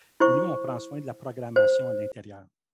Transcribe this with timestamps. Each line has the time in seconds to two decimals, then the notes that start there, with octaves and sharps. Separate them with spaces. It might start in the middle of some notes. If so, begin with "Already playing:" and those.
0.20 E4 C5 C#6
1.56 C5